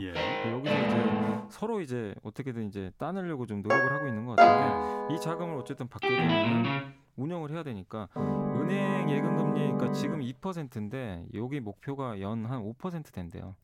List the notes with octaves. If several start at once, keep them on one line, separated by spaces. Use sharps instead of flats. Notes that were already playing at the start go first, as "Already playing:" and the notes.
A#4 C5 D#5 A#5
A2 G#3 A#3 A4 B4 D5
C#5
G#3 B3 F5
G4
E2
E4
A#2
C#3
D3 G3 G#3 B3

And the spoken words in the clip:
예. 근데 여기서 이제 서로 이제 어떻게든 이제 따내려고 좀 노력을 하고 있는 것 같은데 예. 이 자금을 어쨌든 받게 되면은 운영을 해야 되니까 음. 은행 예금 금리 그러니까 지금 2%인데 여기 목표가 연 한 5% 된대요.